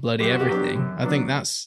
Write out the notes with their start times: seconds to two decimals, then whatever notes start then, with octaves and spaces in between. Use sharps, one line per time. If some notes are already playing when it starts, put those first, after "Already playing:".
0.20 F#2 G4
0.30 F#4
0.40 G4
0.48 F#3 B3 D4
0.75 F#2
1.03 F#3 B3 D4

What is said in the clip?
bloody everything. I think that's